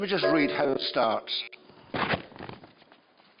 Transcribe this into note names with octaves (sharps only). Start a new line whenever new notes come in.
F#4 A4 A#4 D5 E5 D#6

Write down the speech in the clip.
me just read how it starts.